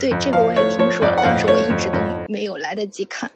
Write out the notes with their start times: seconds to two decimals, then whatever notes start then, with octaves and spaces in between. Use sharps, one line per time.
0.11 F2
0.33 F3 F5
0.56 A3 C#5
0.79 F3 C#5
1.02 F2 D5
1.18 F#5
1.24 F2 F5
1.47 A3 C#5
1.70 F2
1.93 F2